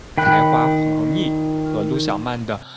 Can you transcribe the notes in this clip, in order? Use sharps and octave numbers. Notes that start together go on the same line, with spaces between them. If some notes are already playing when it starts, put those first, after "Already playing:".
D#3 G5 B5 F#6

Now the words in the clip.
才华横溢，和陆小曼的